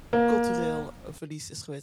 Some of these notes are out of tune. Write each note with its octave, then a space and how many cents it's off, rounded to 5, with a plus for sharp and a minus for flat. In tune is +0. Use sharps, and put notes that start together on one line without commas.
A#3 +20